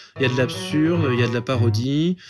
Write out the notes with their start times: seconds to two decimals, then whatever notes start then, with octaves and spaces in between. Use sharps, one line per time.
0.16 E3
0.23 C#3
0.39 E3
0.54 F#3
0.70 F#3
0.85 E3
0.95 G#2
1.01 B2
1.17 B2
1.53 G#2